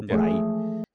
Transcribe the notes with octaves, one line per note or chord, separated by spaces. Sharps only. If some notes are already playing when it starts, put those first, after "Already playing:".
E3 F3 A3 G#4